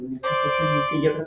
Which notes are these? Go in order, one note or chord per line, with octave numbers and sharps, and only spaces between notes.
C5 D5 C6 D6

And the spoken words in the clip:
2014, sí, yo creo